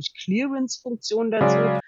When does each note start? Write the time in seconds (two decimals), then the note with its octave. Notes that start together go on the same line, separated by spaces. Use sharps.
1.41 C#3 F#3 G#3 D5